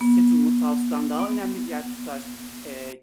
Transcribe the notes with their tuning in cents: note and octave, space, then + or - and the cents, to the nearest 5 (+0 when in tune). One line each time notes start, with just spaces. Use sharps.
B3 -30
B3 +20